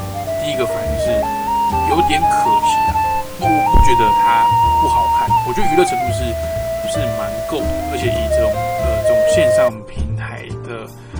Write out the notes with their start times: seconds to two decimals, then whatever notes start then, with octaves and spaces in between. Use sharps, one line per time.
0.14 F5
0.26 E5
0.99 D#5
1.22 A5
1.47 A#5
1.72 A5
1.91 G5
1.96 G#5
2.10 G5
2.21 G#5
2.45 A#5
2.62 A#5
2.69 A5
2.94 A5
3.42 G5
3.66 A#5
5.29 A#5
5.37 A5
5.62 G5
5.86 F#5
6.00 F5
6.10 E5
7.57 E5
7.81 F5
8.06 E5
8.29 D#5
8.54 F5
8.78 E5
9.03 D#5